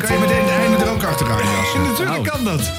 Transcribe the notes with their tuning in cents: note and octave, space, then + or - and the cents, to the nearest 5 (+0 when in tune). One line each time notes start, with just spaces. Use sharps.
F#3 -45 C5 +15 G5 +30
A#4 +30 C#5 +0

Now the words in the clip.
Kan je meteen het einde er ook achteraan Ja, jassen? natuurlijk kan dat.